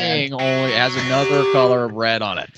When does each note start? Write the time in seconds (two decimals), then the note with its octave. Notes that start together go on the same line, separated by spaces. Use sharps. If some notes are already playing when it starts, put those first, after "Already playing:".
0.40 F#3
1.20 G4